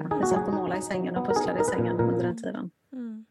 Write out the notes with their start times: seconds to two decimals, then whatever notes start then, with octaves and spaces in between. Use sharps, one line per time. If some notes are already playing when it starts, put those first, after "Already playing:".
Already playing: D#3
0.11 D#4 G#4
0.23 F#4
0.31 F#3
0.36 G#4
0.53 D#4
0.73 D#4
0.94 F#3
1.16 B3
1.30 A#4
1.36 D#4 G#4
1.58 D#4 A#4
1.68 B4
1.79 A#2
1.99 A#2 A#4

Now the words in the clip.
Mm. Vi satt och målade i sängen och pusslade i sängen under den tiden.